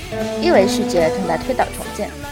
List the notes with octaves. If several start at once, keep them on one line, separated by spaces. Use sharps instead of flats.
A3
B3
B3